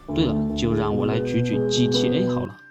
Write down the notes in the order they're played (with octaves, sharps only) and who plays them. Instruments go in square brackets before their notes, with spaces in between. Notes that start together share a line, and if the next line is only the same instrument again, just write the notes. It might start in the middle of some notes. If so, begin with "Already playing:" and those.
[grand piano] D2
A3
D2
G#3
B2
B3
B2
G#3
B2
B3
B2